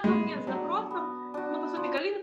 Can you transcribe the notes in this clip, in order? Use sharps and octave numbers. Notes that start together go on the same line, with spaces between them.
G#3 B3
F#3 D4 F#4
B3
D4 F#4
F3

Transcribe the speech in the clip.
ко мне с запросом, ну, по сути, Галина,